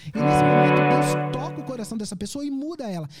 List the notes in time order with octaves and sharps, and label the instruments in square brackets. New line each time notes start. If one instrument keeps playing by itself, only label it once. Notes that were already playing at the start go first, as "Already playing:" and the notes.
[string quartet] D3 F#3 B3